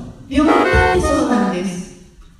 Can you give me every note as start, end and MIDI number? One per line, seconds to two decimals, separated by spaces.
0.47 0.63 59
0.47 0.63 61
0.47 0.63 68
0.47 0.63 70
0.47 0.63 76
0.64 0.93 66
0.64 0.93 72
0.64 0.93 78
1.03 1.19 75
1.28 1.51 59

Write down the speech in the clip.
病院だってそうなんです。